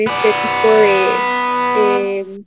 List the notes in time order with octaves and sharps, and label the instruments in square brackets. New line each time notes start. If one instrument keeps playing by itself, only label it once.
[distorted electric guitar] B3 D5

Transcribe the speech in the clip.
este tipo de eh,